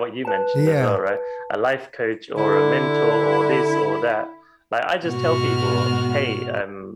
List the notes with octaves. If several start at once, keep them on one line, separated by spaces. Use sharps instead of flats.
B4 A5
D3 E4
G#2 B2 F#4 F6